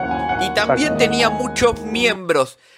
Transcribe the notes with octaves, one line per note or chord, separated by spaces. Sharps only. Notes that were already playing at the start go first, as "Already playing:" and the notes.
Already playing: D#2 C#3 F#3 C#5 F#5
G#5
F#5
D#2 D#3 G#3 D#5
D#5
F#5
G#5
F#3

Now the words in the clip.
Y también tenía muchos miembros